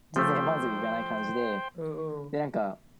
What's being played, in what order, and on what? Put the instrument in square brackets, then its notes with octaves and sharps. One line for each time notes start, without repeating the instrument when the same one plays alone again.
[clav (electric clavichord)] F3 A3 [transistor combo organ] C5 G5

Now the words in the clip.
全然満足いかない感じで。でなんか